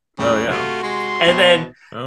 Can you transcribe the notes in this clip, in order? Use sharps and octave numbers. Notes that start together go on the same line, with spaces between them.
B1 E2 A2 C#3 G4
C3 A3 F4 F#4
G#3 C6
A#1 B2 B3 G5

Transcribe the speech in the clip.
Oh yeah. And then, oh.